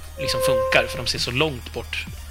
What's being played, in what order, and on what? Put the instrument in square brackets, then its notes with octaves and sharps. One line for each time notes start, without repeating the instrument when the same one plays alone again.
[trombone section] C5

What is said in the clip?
liksom funkar, för de ser så långt bort